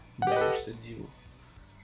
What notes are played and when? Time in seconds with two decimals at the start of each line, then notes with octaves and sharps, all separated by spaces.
0.22 F#5
0.27 G4
0.32 D#5
0.36 B4
0.41 A4